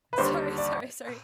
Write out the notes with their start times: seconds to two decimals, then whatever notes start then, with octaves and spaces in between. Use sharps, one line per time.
0.13 B4
0.18 D#2 D3 G3 D4 C5
0.58 D5